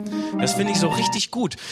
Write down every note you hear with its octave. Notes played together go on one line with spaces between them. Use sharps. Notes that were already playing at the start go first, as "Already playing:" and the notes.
Already playing: G#3
D#4
G3
F5
B2
A5
G3
A5
B2 A#5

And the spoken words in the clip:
Das finde ich so richtig gut.